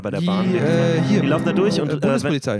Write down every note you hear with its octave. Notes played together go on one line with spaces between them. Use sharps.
C3 F3 G#3 C4 A#6
A#6
E2 C3 E3 G3